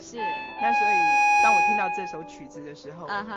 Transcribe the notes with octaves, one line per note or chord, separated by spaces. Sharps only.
A5
G#5